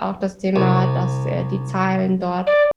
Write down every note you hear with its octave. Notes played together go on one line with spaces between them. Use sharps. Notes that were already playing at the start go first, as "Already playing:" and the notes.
C2
D5